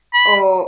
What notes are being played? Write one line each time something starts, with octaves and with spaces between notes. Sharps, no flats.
B5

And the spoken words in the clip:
¿O,